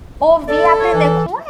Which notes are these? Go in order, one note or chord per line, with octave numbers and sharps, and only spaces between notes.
A4 D5
C#5
E3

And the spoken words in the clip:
ouvir e aprender com